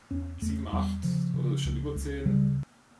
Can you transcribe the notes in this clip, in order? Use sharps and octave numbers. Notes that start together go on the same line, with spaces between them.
E2 C#4
E2 A3
E2 G3
C#3 F3
C#3
C#2
C#2
C#3 G3